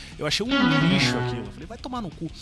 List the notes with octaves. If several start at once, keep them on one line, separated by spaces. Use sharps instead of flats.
C#4
B3
C#4
E3
C#3
B2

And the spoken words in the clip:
eu achei um lixo aquilo. Eu falei, vai tomar no cu.